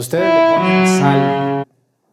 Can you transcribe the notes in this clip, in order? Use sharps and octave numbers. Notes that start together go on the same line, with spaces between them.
E4
F#3
C#3